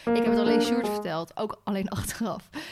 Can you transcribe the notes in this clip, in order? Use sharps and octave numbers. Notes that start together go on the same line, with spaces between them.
A#3
A#3
A#3 D4
A#3
G#3